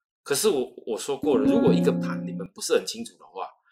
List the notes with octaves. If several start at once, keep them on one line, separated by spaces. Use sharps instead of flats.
D4
C4
C#4
B3
F3